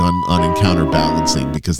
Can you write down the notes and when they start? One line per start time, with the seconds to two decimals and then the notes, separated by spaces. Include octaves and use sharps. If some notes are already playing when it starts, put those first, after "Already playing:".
Already playing: B5
0.38 D#4 G4
0.65 C#4 E4
0.88 B5
0.92 B3 D#4 A#5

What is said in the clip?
on on encounter balancing because